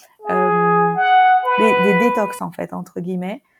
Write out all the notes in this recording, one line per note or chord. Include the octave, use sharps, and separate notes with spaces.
G#4
F#5
B4